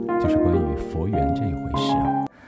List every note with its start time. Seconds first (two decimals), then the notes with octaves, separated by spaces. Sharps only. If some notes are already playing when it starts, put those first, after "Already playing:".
Already playing: A#2 G3 A#3
0.09 F4
0.24 D#4
0.39 F4
0.53 A#2 G3 A#3 G4
1.13 C#3 G#3 F5
1.74 C#3 G#3 C6
1.89 G#5
2.05 G5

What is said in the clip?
就是关于佛缘这一回事啊。